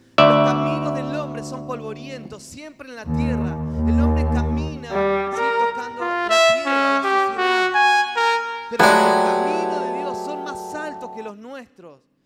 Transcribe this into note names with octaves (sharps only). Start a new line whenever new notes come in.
D2 D5 E5
D#2
D#2
G3
A#4
F4
E5
C#4
G4
F#4
G#5
A#4
F#3 G#3 A3 B3 G4 D5 A#5